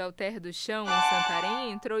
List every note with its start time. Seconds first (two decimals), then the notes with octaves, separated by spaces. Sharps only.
0.86 F#5 G#5 A5 C6 D6 F#6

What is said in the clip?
Alter do Chão, em Santarém, entrou